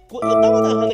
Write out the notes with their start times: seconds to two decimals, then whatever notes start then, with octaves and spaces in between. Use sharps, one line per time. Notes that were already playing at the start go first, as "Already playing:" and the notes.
0.22 A2 E5 D6